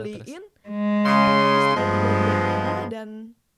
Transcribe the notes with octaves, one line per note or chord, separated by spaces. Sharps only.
G#3
C#3 C6
G2 F3 G#3 B3